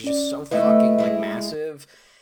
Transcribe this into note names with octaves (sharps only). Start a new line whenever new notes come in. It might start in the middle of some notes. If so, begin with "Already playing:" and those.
C#4 D5
A3 B3 E4 B4 D#5 E5
G#3 E4